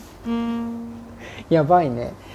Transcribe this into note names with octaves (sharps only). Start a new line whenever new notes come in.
A#3